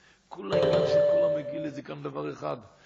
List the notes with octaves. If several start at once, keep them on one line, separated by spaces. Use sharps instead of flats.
D3 C5
C3
D3 D5